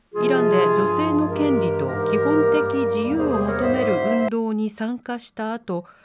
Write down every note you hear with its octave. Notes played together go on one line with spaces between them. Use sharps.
C3 F3 G#3 F4 G#4
G2 F3 G#3
G2 E3 G#3 G4 A#4
G#2 E3 G#3 G4 A#4
G2 G3 A#3
E2 C3 G3 A#3 A#4
G#4 C5
G#4 C5
A#4 C#5
G#2 G3 A#3 C5 E5